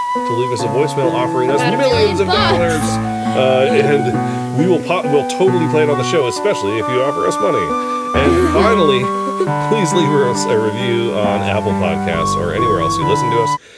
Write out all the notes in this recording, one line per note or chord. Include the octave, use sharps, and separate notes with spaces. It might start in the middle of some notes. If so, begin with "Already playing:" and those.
Already playing: B5
B3
C#3 A5
E3
C#3
F#2
A1 G5
F#5
A2 G5
F#5
A2
A2
B2
B3
B3 G5
B2 A5
F#4 C#6
B5
D4
B5
C#6
D4 D6
D4
B3
E2
G3 C#6
G3 C#6
D3 B5
G3
D4
G3
G2 G5
A5
G3
F#5
G1 C#6
E3 C#6
C#6
D3 B5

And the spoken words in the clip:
to leave us a voicemail offering us About a millions million of dollars. Uh, and we will po- we'll totally play it on the show, especially if you offer us money. And finally, please leave us a review on Apple Podcasts or anywhere else you listen to us.